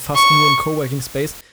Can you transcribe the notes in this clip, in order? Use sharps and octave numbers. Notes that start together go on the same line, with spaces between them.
C#6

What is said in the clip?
fast nur ein Coworking Space